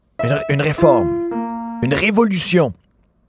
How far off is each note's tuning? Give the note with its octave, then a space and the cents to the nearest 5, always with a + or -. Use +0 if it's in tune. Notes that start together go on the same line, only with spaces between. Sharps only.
E5 -25
F4 -35
A#3 -15